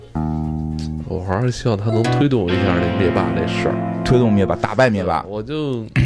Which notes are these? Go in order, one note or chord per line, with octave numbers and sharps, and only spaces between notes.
D#2
F4 E5
B2 D4 E4 B4
A2 E3 F3 C4 F4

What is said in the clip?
我还是希望他能推动一下那灭霸那事儿。推动灭霸，打败灭霸，我就